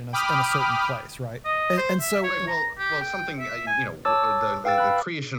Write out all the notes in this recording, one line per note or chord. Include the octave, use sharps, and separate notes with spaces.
G5 B5 D6 D#6 F6
D#5
C5
E5
C#5
A#5
G4
G5
E5
G#5
C#5 A5 D6 E6 A6
B4 F5 G5 E6 A6
B5 F#6